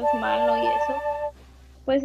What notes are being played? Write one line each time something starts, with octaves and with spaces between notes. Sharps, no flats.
D5 A5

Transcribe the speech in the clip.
es malo y eso, pues